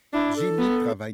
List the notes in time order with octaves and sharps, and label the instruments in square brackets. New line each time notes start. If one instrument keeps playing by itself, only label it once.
[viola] D4 [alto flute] E4
[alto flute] A4
[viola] B3